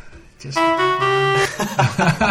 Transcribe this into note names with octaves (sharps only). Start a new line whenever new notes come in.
E4
F#4
G4